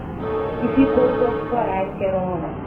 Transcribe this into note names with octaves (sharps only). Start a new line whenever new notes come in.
C#4 D#4 A4 A#4